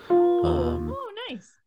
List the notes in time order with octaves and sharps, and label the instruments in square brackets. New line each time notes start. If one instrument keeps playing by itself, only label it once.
[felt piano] F4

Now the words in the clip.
Oh. Um, oh, nice.